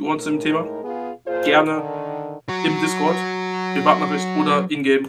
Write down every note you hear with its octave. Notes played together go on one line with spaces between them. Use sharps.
A2 G#3 D#4 A#4
B3 F4 G#4
A#2 F3 F4 G#4 C5
D3 D#3
F#3 F#4